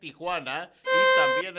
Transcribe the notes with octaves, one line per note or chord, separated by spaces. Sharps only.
C5